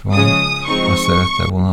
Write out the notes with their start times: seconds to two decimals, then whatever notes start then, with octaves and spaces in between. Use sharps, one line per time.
0.14 C#3 F3 G#3 C#4 D#6
0.67 F3 G#3 C4 D#4 C#6